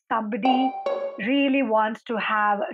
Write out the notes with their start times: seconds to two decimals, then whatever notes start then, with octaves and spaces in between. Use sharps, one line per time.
0.45 G5
0.86 C#5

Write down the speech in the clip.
somebody really wants to have